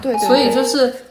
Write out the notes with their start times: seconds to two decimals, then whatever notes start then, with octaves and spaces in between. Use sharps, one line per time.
0.14 G#5
0.26 A5
0.36 A#4 A#5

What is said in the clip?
对对所以就是